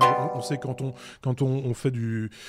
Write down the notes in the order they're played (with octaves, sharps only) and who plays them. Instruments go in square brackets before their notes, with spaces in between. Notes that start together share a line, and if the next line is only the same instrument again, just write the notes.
[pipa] B2 G3 B3 C6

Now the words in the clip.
Hein. On, on, sait quand on quand on, on fait du